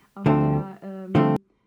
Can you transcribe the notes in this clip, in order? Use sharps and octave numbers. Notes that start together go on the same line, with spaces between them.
D2 D3 F3 A3 C4
D3 F3 A3 C4